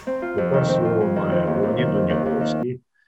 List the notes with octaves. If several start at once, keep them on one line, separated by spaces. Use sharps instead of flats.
C4
F4
F2
D#3
C4
F4
F2
D#3
C4
D#2
D#2
D#3
C4
D#2
D#2
D#3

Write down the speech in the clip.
Тепер слово має Леонід Доніговський,